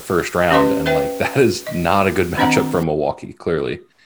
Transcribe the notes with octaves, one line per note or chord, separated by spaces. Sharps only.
C#4 G4 B4 D#5 C6
B4 C5 E5 G5
D#5
D#3 C4 D4 D#5 F#5 A#5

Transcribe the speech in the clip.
first round, and like that is not a good matchup for Milwaukee, clearly.